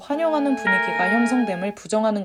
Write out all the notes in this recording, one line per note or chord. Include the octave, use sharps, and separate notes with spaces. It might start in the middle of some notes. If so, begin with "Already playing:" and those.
A3 G#5
A#4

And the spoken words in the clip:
환영하는 분위기가 형성됨을 부정하는